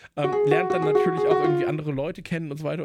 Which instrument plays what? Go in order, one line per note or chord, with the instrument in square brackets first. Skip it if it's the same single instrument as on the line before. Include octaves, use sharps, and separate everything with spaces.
[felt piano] F#4
G#4
F#4
F#4
G#4
F#4
G#4
F#4
F4